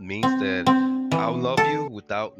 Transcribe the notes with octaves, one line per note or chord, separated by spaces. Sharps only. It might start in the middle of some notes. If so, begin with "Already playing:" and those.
C4
C4
E3
A4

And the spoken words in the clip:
means that I'll love you without